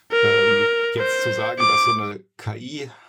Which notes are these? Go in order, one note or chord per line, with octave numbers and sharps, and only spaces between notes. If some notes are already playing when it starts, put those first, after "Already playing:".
A#4
C5
D6